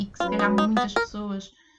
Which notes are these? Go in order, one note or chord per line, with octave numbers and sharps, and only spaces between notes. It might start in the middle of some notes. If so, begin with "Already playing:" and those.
F#3 C#4 F4 F#4 B4
D#4
D#4
B3
A#4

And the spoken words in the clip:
e que se calhar muitas pessoas